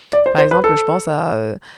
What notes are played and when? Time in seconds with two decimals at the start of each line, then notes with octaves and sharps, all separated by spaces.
0.13 D5
0.26 C5
0.38 C5
0.51 B4
0.64 A4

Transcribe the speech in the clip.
Par exemple, je pense à, euh,